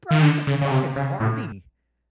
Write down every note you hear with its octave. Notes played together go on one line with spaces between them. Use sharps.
D#3
D3
C#3
C#3
C3
C#3
A2